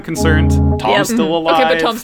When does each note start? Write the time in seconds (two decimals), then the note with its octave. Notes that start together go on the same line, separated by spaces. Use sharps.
0.17 E2 C#3 G#3 C#4